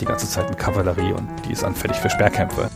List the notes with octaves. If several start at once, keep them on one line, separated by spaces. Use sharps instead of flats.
E3 D5
E3 C#5
C3 C5
E3 G#4
E3
E3 A#4
F#3 E5
F#5
F5
F#3
F#5
A#2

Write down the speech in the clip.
die ganze Zeit mit Kavallerie und die ist anfällig für Speerkämpfe.